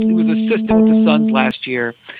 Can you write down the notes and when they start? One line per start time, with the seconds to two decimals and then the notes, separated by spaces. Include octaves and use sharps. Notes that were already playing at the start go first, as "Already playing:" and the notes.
Already playing: A3
0.70 A3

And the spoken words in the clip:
He was assistant with the Suns last year,